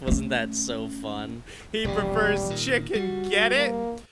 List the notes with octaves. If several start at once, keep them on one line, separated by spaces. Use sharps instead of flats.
A3 C#4
E1 A#1 C3 G3
A#2 D#3
G3 F#4
A#3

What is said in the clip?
Wasn't that so fun? he prefers chicken. Get it?